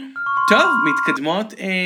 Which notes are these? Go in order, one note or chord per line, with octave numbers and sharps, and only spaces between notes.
F6
C#6
C6
F6
B5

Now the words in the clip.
טוב, מתקדמות אה,